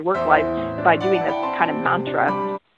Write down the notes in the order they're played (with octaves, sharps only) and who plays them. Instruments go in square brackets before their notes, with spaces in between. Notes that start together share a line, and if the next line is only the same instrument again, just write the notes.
[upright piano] E2 [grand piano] C5 E5
[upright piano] E3
A2
D4
[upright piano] E4 [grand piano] D5 F#5
[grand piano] F#5 A5
[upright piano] E4
[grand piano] G5 B5
[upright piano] C4 [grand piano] A5 C6
[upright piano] C4
C3
D4
[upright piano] G3 [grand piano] B5 D6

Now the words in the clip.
work life by doing this kind of mantra.